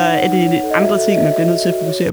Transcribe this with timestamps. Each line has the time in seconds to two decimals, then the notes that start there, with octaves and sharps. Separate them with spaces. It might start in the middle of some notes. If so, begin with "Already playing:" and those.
Already playing: D#4 B4 C#5 F#5
0.11 D#4
0.29 D#4
0.46 C#5
0.63 A4
0.70 D#5
0.80 F#4 E5
0.98 A4 E5
1.10 D#5
1.16 C#5 E5
1.34 F#4
1.51 F#4
1.68 F#4
1.86 C#5